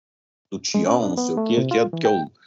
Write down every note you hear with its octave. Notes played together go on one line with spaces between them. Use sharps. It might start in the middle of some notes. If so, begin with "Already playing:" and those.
G#3
C#4
D4
B3
A3
C3
F4
E3
G5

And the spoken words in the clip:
do Tião, não sei o quê, que é, que é o